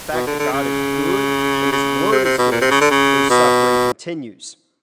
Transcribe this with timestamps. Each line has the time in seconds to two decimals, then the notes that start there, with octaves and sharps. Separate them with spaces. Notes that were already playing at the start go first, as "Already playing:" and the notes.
0.13 B2
0.27 D3
0.39 D3
0.53 C#3
1.72 C#3
2.12 C3
2.25 C3
2.38 B2
2.51 A#2
2.61 C3
2.71 C#3
2.81 D3
2.91 C#3
3.30 B2